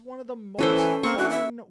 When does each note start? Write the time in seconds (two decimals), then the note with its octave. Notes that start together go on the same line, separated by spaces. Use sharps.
0.59 A2 E3 C#4 E4 A4 C5
0.76 G#5
1.03 A#3 C4 C#6
1.18 E3 D4 F#4
1.30 E5